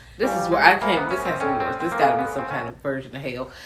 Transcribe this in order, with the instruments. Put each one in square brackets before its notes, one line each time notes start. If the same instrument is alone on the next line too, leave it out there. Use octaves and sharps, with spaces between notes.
[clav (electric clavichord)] G3 [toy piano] E4 G4 C5 F5 G#5
[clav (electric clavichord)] G#3
[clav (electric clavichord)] A#3 [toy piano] C5 E5 G#5 B5
[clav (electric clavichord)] B3
C#4
C4
[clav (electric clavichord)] C#4 [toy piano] A4 D5 G5
[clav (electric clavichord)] C4
C4
A#3
[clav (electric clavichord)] B3 [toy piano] A4 D5 F5 G#5 C#6
[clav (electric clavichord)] B3
C4
C#4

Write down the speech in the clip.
This is where I came. This has to be worse. This got to be some kind of version of hell.